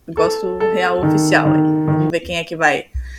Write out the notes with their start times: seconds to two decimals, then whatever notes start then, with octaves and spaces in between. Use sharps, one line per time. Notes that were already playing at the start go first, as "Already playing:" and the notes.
0.17 A4
0.60 A4
1.03 D#3
1.45 D#3
1.88 D#3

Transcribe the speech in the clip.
Eu gosto real oficial aí. Vamos ver quem é que vai,